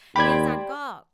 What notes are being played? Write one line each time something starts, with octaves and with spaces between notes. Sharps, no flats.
D#2 G4 C5 D5 B5 G#6